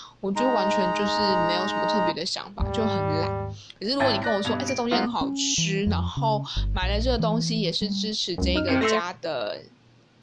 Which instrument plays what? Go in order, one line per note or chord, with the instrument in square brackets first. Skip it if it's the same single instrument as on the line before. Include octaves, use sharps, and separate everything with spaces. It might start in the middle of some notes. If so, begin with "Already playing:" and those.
[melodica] G#3 D#4 A#5
[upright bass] D#2 G#2 [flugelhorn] G3
[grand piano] G#1 E4 C#5 G5 A5 A6
D5 F#6 A#6
G2 B2 G#6 F7
D7
F#3 A#3 B3 D#4 F4 F#4
[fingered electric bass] C#4
E3
F2
C#3
G1
A#1
E3
G3
[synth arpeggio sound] C#2 F#2
F#2 D#4 F6
[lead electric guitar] C3
[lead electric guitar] A3 [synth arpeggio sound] E5 C6 A#6